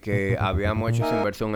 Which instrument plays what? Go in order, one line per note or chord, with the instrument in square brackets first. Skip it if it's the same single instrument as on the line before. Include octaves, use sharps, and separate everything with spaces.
[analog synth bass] A#2
A#2
G#2
E2
F#2
G#2
A#2
[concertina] A#3 D#4 A#4 E5 G#5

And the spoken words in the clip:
que habíamos hecho esa inversión